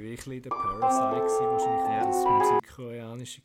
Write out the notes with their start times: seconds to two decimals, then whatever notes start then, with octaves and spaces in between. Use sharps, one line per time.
0.51 D6
0.82 C4
0.95 E5
1.11 A4
1.32 F5
1.62 A#5
1.85 A5
2.00 F#4
2.26 B5
2.40 G#4